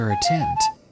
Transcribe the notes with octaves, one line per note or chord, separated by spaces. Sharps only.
G#5
F5
G#5
A5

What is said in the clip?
her tent